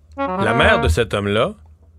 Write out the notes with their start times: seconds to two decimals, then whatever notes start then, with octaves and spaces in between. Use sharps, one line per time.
0.19 C#4
0.28 F#3
0.37 G3
0.46 A#3